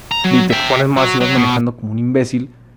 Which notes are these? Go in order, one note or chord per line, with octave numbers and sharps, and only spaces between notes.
A#5
F#3
E5 G5
F#3
F#3
B2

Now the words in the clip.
y te expones más si vas manejando como un imbécil.